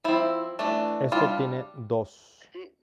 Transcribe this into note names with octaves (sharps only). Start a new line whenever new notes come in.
F3 C4 E4
E3 A3 D4
G3 D4 F4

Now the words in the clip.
Esto tiene dos,